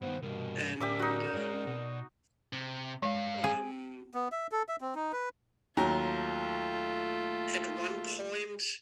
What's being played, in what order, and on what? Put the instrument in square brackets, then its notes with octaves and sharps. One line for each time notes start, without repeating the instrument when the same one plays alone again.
[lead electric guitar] G2 D#3 [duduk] B3 [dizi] C5
[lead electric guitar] C2 G2 [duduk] B2 [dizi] A#4
[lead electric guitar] A2 D3 [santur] G4 E5 D6 [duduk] A#4 [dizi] D5
[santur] D#4 F#4
[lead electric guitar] G2 G#3
B2
C3
[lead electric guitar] G2 F5 [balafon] G#3
[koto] G#4
[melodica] B3
E5
A4
E5
C4
D#4
B4
[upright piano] D#2 F#3 A#5 [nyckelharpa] A3 F4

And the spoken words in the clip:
And um, um, at one point,